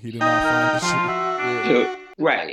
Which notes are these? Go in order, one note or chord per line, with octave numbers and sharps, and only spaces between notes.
D#4 D#5 G5
A#4
F3 F4
F#4 E5
D4